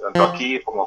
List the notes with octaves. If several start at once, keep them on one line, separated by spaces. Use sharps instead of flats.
F3